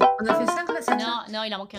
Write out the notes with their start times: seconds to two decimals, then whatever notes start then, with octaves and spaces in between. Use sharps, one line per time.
0.01 B4 E5 G5
0.29 D3 E3 E4
0.48 F4
0.69 A#4
0.88 B3 G#5